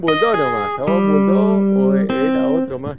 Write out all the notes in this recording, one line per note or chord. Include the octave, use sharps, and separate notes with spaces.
D#5
G#4
G3
C4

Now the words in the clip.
buldó nomás, jabón buldó o era otro más,